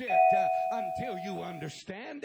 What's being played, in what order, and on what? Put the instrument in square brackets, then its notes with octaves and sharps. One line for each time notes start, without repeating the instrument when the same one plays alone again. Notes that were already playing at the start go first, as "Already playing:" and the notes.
[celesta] E5 F#5 D#7